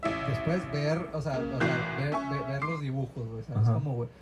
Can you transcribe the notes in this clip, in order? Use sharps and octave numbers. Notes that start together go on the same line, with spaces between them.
A1 E4 E5
C#3 A#3
G#1 A2 E3 F#4 F#6 G6
C#4 E5 G#5 C#6
C6 D6 C7